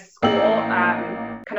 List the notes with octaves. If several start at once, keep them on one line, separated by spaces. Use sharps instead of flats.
A1 A#3 D#4 G5 E6 F#7